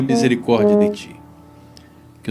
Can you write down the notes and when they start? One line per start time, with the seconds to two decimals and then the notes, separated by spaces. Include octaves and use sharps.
0.09 A#3
0.59 G#3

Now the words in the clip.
misericórdia de ti. Que